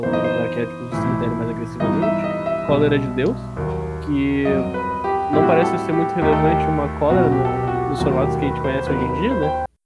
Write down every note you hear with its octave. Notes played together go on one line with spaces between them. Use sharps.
F#2 E3 B3 D#4 C5
D#5
C5
B1 A2 E3 A3 E4
G2 E3 B3 D#4 D#5
E5
D#5
E5
B1 B2 G3
D#2 D#3 F#3
G1 F#2 F#3 C4 D#5
B4
G4
A2 G3 C4 E4 G4
F#4
G4
A4
G4
D#2 D#3 A3 D#4 G4
A4
G4
B1 B2 F#3 C4 F#4
G4
A4
G4
F#4
G4
E1 D#2 D#3 F#3 A3 F#4
G4
B4
C5
D#2 D#3 F#3 B3 D#4 B4
B4
C5
G5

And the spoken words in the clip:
uns arquétipos de cemitério mais agressivamente. Cólera de Deus, que não parece ser muito relevante uma cólera na- nos formatos que a gente conhece hoje em dia, né?